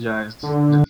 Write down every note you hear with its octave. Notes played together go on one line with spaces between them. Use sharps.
D3